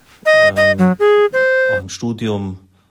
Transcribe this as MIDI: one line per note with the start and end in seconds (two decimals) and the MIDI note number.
0.26 0.48 75
0.56 0.72 75
0.78 0.92 54
1.00 1.26 68
1.33 1.77 72